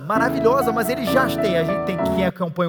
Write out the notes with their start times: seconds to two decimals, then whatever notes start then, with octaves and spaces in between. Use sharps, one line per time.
0.15 E2 C#3 E3 A3 E5
0.38 E5
0.61 F#5
0.85 E5
1.07 E2 C#3 E3 A3 D5
1.38 E5
1.69 D5
1.98 E1 D2 C#3 F#3 A3 E5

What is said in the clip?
maravilhosa, mas ele já tem, a gente tem, quem acompanha